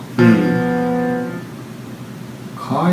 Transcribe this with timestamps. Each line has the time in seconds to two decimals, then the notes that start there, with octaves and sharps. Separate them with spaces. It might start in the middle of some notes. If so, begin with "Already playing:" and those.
0.19 F3 B3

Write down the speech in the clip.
うん。会